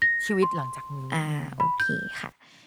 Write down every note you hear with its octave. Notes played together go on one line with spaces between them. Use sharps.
A#6
C6
B5
G6